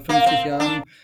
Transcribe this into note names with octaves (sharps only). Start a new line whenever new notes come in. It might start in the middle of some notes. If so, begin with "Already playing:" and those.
A#3
C4
D4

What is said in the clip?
50 Jahren